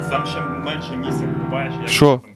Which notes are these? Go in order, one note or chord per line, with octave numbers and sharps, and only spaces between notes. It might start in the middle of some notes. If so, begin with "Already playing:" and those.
Already playing: F1 E2 D3 F3 F6
D6
D2 C3 E3